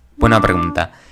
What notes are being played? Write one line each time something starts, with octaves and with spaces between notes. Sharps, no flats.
D4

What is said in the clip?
buena pregunta.